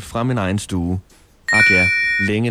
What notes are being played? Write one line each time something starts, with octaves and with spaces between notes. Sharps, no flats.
A#6
D7
F#6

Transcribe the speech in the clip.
fra min egen stue. Ak ja, længe